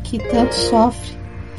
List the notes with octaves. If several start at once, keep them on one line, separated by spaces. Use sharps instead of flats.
F4 G#4 A#4 C5 D5